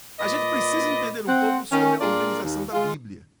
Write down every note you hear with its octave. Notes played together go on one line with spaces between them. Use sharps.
A#2 B4 D5 D#5
C4 F#5
D#3 C#4
A#2 D4 F4 G#4 A#4 D5
D#2
G#3 F4